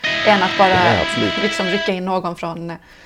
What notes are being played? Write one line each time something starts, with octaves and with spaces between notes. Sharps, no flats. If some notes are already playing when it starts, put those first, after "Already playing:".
E4 D#5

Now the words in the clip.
Än att bara Ja, liksom rycka in någon från,